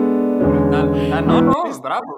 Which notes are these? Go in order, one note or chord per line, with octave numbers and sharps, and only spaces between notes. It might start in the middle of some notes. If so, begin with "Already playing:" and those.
Already playing: G#3 B3 D4 A4 D5
E2 D3 G#3 C#4
G#2 E3 B3 E4 B4